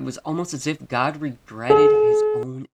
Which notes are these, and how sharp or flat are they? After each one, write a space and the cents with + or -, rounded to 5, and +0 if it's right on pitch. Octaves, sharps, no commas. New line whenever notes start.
G#4 +45